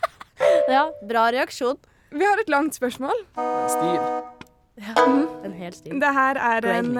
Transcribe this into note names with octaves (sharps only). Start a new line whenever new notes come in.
C5 D5 E5
B3 D#4
D#3 B3 E4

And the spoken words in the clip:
Ja, bra reaksjon. Vi har et langt spørsmål. En Stil. Ja, En hel stil. Det her er en Grinding.